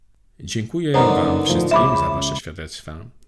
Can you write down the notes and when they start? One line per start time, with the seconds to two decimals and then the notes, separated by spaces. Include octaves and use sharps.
0.94 F#1 D3 D#3 B3 C#4 C5 A#5
1.49 D2 A2 F3
1.71 C#2 C#3 E5 A5 B5 D6